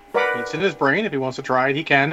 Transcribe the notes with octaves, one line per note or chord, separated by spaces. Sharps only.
A#4 B4 D5 F#5 B5 D6